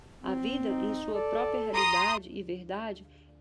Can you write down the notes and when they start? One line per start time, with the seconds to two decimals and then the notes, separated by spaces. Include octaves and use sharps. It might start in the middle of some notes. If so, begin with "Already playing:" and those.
0.23 C4
0.68 D#4
1.14 A4 D5
1.75 A#5 C6 D#6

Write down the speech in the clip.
A vida, em sua própria realidade e verdade,